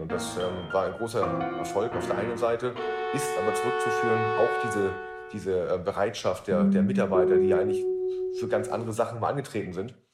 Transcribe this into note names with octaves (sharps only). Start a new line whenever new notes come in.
A1 A#3
F#1 G7
F6
A#2 E3 C4 F5 D6
F4 F#5
B1 F#2 A#2
F#4 A4
G3
F#4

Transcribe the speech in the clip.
Und das ähm, war ein großer Erfolg auf der einen Seite, ist aber zurückzuführen auch diese, diese äh, Bereitschaft der, der Mitarbeiter, die ja eigentlich für ganz andere Sachen mal angetreten sind,